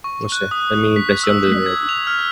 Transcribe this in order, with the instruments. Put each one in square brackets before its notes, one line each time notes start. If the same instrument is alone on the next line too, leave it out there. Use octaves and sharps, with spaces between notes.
[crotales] C#6
F#6
D#6
B6
E6
B6
G#6
F7
F6